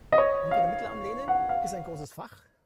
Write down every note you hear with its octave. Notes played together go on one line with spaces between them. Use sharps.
D#5
C#5
F5
F#5
F5